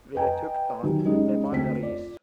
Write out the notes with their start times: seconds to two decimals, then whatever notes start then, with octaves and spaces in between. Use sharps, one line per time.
0.15 B4 D#5 G5 G#5 A#5
0.83 D#3 F#3 G3
1.05 G3 G#3 C#4 D#4
1.51 D2 C4 B6
1.79 F4 D5